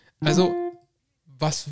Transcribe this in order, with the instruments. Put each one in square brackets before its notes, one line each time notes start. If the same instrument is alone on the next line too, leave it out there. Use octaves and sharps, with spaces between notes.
[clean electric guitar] D#3
F4
F#3
F4